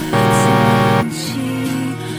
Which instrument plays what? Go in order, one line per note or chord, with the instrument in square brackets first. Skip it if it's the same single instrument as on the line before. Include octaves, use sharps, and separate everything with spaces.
[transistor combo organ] A#2 C#3 G3